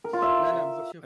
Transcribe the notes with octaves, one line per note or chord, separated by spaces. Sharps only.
A#4
F4
E5